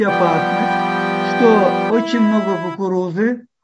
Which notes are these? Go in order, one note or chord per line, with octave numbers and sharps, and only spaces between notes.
F3 G3 B3 G5
E4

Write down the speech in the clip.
опасность, что очень много кукурузы,